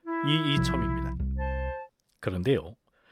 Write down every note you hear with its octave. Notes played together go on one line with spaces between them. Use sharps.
E4
B1 C3 F3
C2
C5 A5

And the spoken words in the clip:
이이첨입니다. 그런데요,